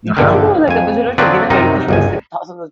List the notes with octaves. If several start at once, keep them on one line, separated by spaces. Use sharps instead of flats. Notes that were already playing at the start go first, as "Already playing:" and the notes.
A#1 G2 D3 D#3
F2 G#5
D3 F3 F#3 C4 B4 D5
F#2 C3 D#3 D#4
G1 C#2 G#5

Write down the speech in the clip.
Qué chido, o sea, que empezó en Argentina y ahorita lo ves en todos los